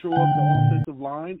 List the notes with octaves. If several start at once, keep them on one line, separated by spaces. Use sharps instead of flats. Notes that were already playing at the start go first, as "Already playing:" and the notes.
F#5
D3 G5
D3
A#2